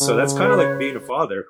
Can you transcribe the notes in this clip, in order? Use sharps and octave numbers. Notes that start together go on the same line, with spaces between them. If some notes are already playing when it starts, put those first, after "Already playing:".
Already playing: C#3
B4
C#5